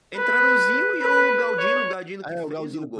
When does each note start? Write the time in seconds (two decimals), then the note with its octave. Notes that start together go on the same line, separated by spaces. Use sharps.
0.16 B4
1.01 B4
1.59 C#5